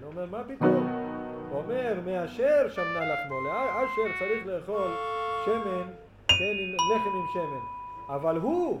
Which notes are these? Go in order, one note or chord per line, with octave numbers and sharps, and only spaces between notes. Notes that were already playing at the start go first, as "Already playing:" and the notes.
B2 D#3 F#3 B3 D#4 F#4
D5
F5
C6
F#4
A4 F5 C#6
D#7 F7
B5